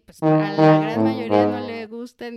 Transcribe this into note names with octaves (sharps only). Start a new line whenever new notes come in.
D#3
D#3
A2
G#2